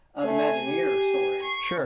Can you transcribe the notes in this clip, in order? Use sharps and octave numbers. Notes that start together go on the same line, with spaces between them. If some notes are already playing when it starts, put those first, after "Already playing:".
A3 G#5 C7
G4
C#6 C7